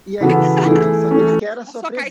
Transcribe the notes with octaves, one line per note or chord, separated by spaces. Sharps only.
C#3 E3 B3 F#4 A4
E3 A3 E4 G#4
E3 A3 C#4